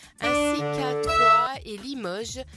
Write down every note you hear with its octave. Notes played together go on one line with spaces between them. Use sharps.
D4
D3
E5